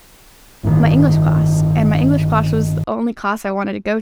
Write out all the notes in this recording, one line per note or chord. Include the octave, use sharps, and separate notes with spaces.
G1 A2 D3 D#3